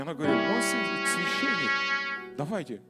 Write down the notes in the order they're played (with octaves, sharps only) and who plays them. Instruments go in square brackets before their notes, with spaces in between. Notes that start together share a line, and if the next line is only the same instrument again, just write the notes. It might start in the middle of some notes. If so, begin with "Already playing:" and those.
[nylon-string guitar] G3 E4 [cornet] C#4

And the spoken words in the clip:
она говорит, мой сын священник, давайте.